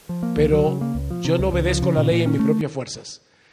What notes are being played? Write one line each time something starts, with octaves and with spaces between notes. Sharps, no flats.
F3
A#3
C#2
F#3
C#3
A#3
C#2
F3
C3
C#2
C#2
F3
C#3
A#2
A#2
C#4
A3